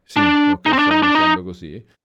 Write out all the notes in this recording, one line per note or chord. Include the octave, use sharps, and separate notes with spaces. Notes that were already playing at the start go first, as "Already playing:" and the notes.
D4
D#4
C4
D4
D#4
D4
D#4